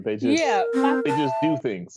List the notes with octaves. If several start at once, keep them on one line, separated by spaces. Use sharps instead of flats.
A#4
C4
A5
E5